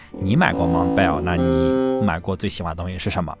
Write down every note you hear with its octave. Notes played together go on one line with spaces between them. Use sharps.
E1
A1
D2
C3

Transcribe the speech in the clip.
你买过 Montbell，那你。买过最喜欢的东西是什么？